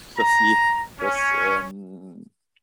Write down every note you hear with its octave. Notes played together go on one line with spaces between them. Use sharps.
A#5
C#4